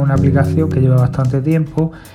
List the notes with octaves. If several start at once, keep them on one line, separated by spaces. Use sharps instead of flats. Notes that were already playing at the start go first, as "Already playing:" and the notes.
Already playing: D#3
F#2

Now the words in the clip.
una aplicación que lleva bastante tiempo.